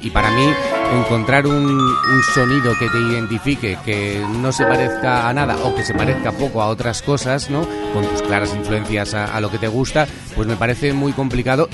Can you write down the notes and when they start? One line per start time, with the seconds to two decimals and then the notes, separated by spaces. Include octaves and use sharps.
0.16 B3 C#4 C#5 C6 G6 A6
0.72 E4 A4 F5 C6 C#6
1.50 E6
1.65 D6
1.79 D#6
2.04 A#6
2.19 D#7
2.36 A6
2.73 D#7
2.88 F6
4.24 A#5
4.59 C#4 E4 A#4 C#5
5.03 D#4
5.39 D#2
5.52 G4
5.66 G5
5.78 A#6
5.95 F#1
6.08 C4
7.49 G#3 D#4